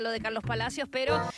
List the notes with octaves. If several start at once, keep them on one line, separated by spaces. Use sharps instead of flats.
A3 E4
D#2 B2
C#4
G2 D#3 F3 B3 A#4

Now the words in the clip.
lo de Carlos Palacios, pero